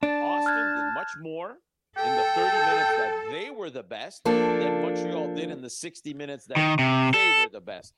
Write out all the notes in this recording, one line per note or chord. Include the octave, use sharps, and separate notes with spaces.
D4 A5
F6 F#6 G#6
A4 G5
F3 A#3 D4 A4
D#3
C3
A4